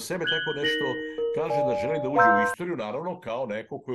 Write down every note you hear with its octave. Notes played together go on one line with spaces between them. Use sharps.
F#6 G#6 F#7 G7
D#4 A#4 A#6 F#7
A#4
D5 G#5
B4 F5 A#5 C6 E6 G6